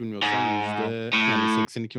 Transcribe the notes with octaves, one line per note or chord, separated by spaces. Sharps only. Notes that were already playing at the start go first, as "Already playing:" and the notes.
G#2
A2